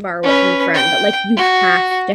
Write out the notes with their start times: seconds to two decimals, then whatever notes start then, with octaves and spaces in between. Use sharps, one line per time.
0.23 C#4 B4
0.74 G5
1.37 F#4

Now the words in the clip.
borrow it from a friend but like you have to